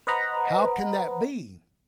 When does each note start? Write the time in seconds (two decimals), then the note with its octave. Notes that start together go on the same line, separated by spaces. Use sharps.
0.07 B4 C5 D#5 F#5 A#5 B5